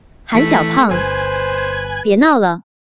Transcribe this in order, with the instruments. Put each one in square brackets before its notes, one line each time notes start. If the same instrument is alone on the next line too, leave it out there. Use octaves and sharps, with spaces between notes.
[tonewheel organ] E3 [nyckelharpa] A3 [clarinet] B5
[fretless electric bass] G1 [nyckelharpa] B4 [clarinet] C5 [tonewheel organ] G#5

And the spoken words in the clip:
：“韩小胖，别闹了，